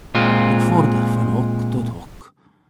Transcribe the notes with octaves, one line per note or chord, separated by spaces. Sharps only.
A#2 G#3 C4 F4